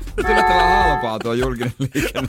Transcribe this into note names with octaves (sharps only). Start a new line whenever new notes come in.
F#4 G#4 A4